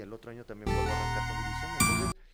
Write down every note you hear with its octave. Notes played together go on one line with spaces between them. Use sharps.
D#1 G4 A4 A5
F#5 A#5 C6
A1 F2 D6